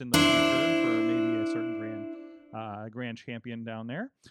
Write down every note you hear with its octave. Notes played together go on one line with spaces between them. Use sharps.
D4 E4 C5